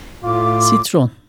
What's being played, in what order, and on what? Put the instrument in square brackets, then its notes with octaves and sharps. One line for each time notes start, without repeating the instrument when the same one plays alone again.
[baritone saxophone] A2 [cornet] F4 [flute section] D6